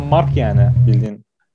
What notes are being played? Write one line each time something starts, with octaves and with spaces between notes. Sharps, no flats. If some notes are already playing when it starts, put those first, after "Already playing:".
Already playing: D#2
C#3
E2
B2
B2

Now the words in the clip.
Mark yani bildiğin.